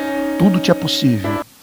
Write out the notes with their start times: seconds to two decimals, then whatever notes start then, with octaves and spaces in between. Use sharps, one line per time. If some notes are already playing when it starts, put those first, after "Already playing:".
Already playing: C#4 D#4
1.24 D4 E4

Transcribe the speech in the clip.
tudo te é possível.